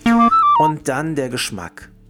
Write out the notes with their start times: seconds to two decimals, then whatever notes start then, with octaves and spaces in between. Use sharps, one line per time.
0.06 A#3
0.18 D6
0.31 E6
0.43 D6
0.56 A#5